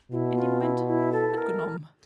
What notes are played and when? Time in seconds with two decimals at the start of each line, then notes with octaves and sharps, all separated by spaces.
0.12 B2 F4
0.15 E4
0.36 F4
0.61 E4
0.87 E4
1.12 A4
1.38 A#4